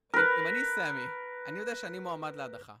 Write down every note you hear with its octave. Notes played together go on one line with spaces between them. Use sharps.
A#4 B4